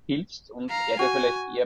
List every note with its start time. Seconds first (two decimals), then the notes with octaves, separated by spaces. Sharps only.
0.69 F5 A#5
0.99 F#4 G#5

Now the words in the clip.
hilfst und er dir vielleicht eher